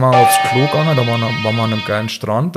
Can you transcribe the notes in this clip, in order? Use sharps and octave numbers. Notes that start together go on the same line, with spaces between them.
D#4 D5 G5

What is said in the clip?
wir aufs Klo gegangen, da waren, waren wir an einem geilen Strand,